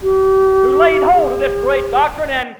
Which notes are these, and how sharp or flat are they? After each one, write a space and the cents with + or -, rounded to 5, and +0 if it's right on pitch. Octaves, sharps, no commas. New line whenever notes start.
G4 -40
G4 +40